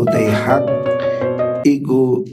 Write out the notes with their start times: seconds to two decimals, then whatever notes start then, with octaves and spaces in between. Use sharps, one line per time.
0.07 E5
0.14 B2 D#5
0.32 D#5
0.50 B2 D5
0.67 C#5
0.86 B2 C#5
1.03 C#5
1.21 B2 C5
1.39 D#5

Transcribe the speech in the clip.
utai hak iku